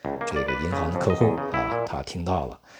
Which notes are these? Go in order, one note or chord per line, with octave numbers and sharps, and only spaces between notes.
C#2
A#3
D5
B4
C#3
F2
D#5
E2
C#3
E4
A#2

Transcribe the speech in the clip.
这个银行的客户啊，他听到了，